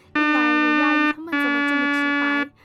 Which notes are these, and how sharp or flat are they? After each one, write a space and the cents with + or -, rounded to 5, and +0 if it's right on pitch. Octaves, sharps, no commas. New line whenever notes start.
D4 +40
D4 -45